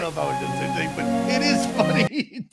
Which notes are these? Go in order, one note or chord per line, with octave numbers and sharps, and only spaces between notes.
C3 F#3 C#4 G#5
A#2 F#3 A#3 C#4 F5
D#3 F#3 C4 D#5